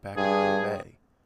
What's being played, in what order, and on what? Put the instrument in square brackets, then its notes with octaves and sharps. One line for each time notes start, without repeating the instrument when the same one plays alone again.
[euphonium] G2 [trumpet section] G#4